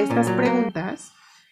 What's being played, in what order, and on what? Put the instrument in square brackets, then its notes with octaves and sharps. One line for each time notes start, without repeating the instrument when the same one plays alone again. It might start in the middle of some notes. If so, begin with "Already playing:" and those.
Already playing: [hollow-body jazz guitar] C#4
A#2
F#3
A#3